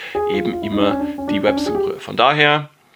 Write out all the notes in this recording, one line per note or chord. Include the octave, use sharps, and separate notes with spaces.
G#4
F4
F4
E4
D#4
D4
C#4
D4
C#4
D4
C#4
D4
G#4
G4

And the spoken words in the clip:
eben immer die Websuche. Von daher,